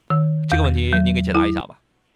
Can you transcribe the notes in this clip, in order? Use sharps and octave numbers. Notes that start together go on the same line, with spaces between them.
D#3
E2
F#3
E4